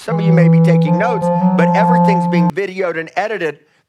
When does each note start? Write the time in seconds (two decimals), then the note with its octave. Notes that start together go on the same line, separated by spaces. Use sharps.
0.10 E3
0.85 F3
1.02 F3
1.21 F3
1.40 F#3
1.58 F3
2.33 F3